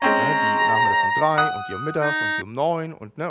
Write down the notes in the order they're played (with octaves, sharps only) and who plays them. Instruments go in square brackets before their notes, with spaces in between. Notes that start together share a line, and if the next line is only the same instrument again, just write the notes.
[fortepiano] G#3 C4 C#4 [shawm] A#5
[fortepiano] F#5 D#6
[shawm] D#4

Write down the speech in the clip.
ne, die nachmittags um drei und die um mittags und die um neun und, ne,